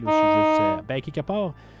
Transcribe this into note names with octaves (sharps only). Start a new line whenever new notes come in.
D#4